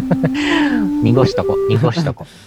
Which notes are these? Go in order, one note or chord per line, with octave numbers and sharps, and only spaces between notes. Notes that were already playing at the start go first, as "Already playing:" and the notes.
Already playing: C4
D4
F#4
G4
B4
G4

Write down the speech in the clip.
濁しとこ。濁しとこ。